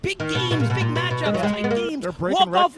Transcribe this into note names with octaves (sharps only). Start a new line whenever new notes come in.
D#3
B2
B2
A#2
B2
A#2
B2
B2
G#3
F#3
G#3
B3
A#3